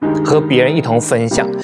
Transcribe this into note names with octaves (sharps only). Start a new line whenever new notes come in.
G2 D#3 G#3 D#4 G4
C3 G3 A#3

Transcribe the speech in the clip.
和别人一同分享。